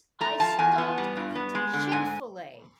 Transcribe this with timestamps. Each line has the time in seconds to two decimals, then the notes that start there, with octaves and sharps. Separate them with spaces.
0.21 A3 A#5
0.40 F3 A5
0.59 E2 G#5
0.78 B3
0.98 G3
1.17 G2
1.35 B3
1.55 G#3
1.73 D3
1.92 G#2 G#5